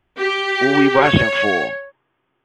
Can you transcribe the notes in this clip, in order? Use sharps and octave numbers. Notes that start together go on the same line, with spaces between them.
G4
C#5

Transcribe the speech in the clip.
What we rushing for?